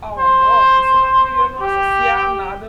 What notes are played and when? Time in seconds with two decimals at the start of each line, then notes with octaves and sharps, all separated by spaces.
0.18 C5
1.61 G4